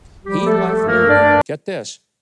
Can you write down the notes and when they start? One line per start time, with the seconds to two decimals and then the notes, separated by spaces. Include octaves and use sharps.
0.25 F3 G3 G4
0.46 A3 A4
0.54 F3
0.66 A3 A4
0.81 G2
0.87 A#3 A#4
1.08 G2 D4 D5